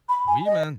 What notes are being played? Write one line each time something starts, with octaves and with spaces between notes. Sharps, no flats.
B5
G#5
D#5